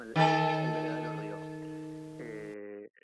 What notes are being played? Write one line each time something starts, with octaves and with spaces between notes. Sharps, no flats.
D#3 A4